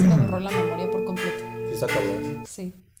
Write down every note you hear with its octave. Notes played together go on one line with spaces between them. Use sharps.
G#1 E7
A#2 G#4 A4 D#7
F#3
D4